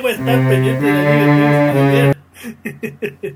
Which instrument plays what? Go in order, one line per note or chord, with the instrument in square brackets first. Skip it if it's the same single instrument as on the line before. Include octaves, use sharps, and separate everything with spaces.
[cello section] C3
D3
C#3